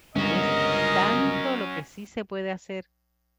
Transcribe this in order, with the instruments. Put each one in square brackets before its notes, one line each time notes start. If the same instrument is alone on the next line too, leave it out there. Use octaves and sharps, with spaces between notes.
[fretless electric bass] G1 C#2 G2 [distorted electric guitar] C#4 F#4 [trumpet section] A#4 D#5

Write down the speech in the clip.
Es tanto lo que sí se puede hacer.